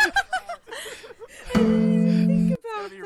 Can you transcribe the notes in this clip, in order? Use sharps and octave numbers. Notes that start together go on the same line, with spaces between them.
F3 A3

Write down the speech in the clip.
I didn't even think about Gonna be that.